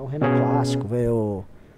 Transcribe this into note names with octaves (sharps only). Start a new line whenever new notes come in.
B2 C#4 G#4